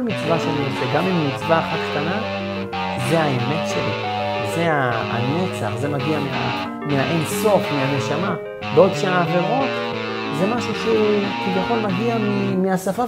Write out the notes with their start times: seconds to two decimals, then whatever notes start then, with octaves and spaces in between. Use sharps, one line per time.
0.10 B2 D5
0.21 G2
0.27 G#2 A4
0.36 A2
0.43 A#2 C#4
0.60 F#4
0.68 G#2
0.75 A2 A5
0.93 F5
1.09 G#4
1.25 C5
1.42 G#2 A5
1.52 G2
1.57 F#2 F5
1.70 G2 G#4
1.90 C5
2.07 G5
2.23 D5
2.40 F4
2.56 A#4
2.73 F#2 G5
2.89 D5
2.99 F#2
3.05 G2 F4
3.21 A#4
3.38 G#2 F#5
3.54 D5
3.70 A2 G4
3.87 B4
4.03 G#2 F#5
4.19 D5
4.36 G4
4.53 B4
4.68 F#4
4.85 D#5
4.92 A2
5.02 G#2 F#4
5.18 B4
5.34 F#4
5.51 D#5
5.67 F#4
5.83 B4
5.99 G#2 A#3
6.16 G4
6.23 F2
6.33 F#2 A#3
6.49 D4
6.66 A#3
6.82 G4
6.90 G2
6.98 G#2 A#3
7.14 D4
7.31 G2 G#4
7.47 D#5
7.63 A2 G#4
7.79 C5
7.96 A2 G#4
8.12 D#5
8.29 G#4
8.45 C5
8.62 G#2 F#5
8.78 D5
8.94 D3 G#4
9.10 B4
9.27 D#3 F#5
9.43 D5
9.60 A#2 G#4
9.76 B4
9.93 A2 A#4
10.09 G4
10.25 C#4
10.41 E4
10.57 G#2 A#4
10.73 F2 G4
10.80 F#2
10.91 G#2 C#4
11.02 A2
11.07 E4
11.23 A#2 C4
11.40 A#4
11.56 C4
11.73 F4
11.89 B2 C4
12.05 A#4
12.22 C4
12.39 F4